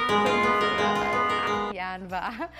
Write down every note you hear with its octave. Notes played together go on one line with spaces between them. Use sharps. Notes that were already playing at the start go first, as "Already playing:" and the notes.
Already playing: B3 A#4
G#3
F4
B3
A#4
G#3
F4
B3
A#4
G#3